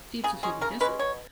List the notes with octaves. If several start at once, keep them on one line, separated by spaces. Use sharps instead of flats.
C#3 G#4
G#3 C#4 G#4
C#3 A#4
G#3 C#4 B4
B2 C#5